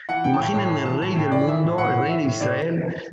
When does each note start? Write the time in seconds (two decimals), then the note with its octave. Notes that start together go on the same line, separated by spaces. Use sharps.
0.09 E3 F#5
0.24 E3 G5
0.34 A5
0.39 A2 G5
0.55 A2 A5
0.70 E3
0.86 E3 A5
1.02 A2 A5
1.16 A2 G5
1.32 E3 D5
1.47 E3 E5
1.64 A2
1.78 A2 F#5
1.95 E3
2.09 E3 E5
2.24 A2
2.40 A2 D5